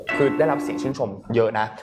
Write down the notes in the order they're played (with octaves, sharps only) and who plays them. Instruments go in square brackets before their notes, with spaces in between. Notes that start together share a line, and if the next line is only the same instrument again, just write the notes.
[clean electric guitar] B3 D4 F4 F#4 C#5 E5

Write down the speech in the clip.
คือได้รับเสียงชื่นชมเยอะนะ